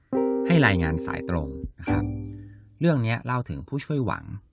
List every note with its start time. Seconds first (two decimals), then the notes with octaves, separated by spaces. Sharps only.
0.13 C4 G4 A#4
1.86 B1 G#2 B3 D4 G4 D7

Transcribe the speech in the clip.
ให้รายงานสายตรงนะครับเรื่องนี้เล่าถึงผู้ช่วยหวัง